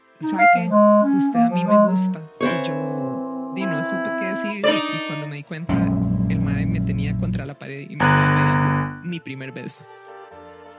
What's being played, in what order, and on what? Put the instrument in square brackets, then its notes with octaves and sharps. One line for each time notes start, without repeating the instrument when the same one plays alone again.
[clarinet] D#4
F5
F3
G#3
C#4
A#3
F3
G#3
F#3
[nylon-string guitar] E3 C5 C#5 [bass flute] C4
[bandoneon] E4
[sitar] D#4 D5
[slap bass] A#1 F#2 G#3 C#4
[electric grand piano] G1 G#5 A#5 F#6